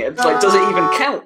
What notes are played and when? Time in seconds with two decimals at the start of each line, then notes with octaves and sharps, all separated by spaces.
0.18 B3 B4
0.26 A4
0.34 G#4 B4
0.45 F#4 A4
0.73 F#4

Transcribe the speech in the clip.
It's like, does it even count?